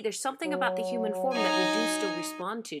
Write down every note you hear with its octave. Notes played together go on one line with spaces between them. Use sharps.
F#3
D#4 G#5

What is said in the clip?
There's something about the human form that we do still respond to.